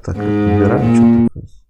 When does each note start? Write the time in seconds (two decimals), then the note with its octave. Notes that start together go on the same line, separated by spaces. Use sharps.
0.17 G#2
0.79 A#2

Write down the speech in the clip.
так как подбирали, что-то